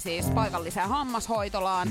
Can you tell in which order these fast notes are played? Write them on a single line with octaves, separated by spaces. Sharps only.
G#2 F2 C3